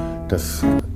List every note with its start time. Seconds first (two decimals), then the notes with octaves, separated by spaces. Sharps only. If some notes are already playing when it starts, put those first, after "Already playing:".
Already playing: E1 E3 E4
0.63 C#3 E3 G#3 C#4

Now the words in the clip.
dass